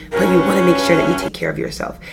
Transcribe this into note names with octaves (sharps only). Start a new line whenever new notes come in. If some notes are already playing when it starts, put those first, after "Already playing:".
G2 F#3 C#4 A#4
B4
C#5
B4
E5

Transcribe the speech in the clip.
but you want to make sure that you take care of yourself.